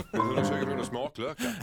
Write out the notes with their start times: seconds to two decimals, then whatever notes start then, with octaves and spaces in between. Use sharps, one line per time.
0.16 A2 C6
0.37 G#1 G2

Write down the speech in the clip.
men 120 miljoner smaklökar.